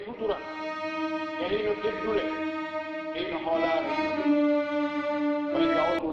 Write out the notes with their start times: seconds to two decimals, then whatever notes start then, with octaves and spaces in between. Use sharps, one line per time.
0.18 D#4
1.51 D#4
3.51 E4
3.85 D#4
4.18 D4
5.51 E4